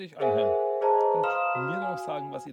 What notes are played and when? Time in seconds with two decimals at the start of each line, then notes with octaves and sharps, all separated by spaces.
0.20 G#4 A#4 C5 E5 F#5 G#5
0.81 G#4 B4 C5 D#5 A5 A#5
1.23 F5 B5 C6 D#6 F6 E7
1.55 F#4
1.82 G#5